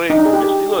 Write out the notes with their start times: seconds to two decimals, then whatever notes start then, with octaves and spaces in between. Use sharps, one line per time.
0.10 D#4
0.18 D4
0.25 G#4
0.33 G4